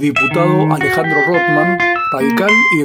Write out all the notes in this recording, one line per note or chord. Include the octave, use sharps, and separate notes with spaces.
E5
D#3
F#4
G4
F4
F4
E6
A#3
C6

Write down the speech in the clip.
diputado Alejandro Rotman, radical y de